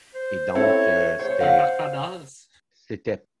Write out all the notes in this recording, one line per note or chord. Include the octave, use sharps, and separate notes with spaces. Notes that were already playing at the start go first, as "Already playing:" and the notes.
C5
C4 E4 A4 C#5
C5 C#5
F5 F#5